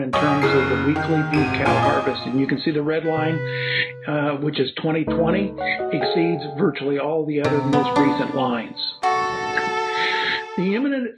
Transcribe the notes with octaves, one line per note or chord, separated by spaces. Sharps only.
B1 C#5 D#5 G#5
F#1 C#3 C7
D#3
G#1 C3 D#7
A#2 F4 G#5
D#5 G#5
B4
C3
C#2 A3 D#4 B4
C#5 F#5
F#4 D#5
G#4 A4 F5 G5
C3
B3
D4
F#4 A4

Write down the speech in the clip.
in terms of the weekly beef cow harvest. And you can see the red line, uh, which is 2020, exceeds virtually all the other most recent lines. The imminent